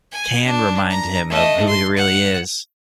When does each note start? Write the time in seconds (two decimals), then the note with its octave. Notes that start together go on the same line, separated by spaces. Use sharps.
0.12 G#5
0.45 D4
0.90 A#5
1.29 A3 D#5
1.68 C6
1.96 F#5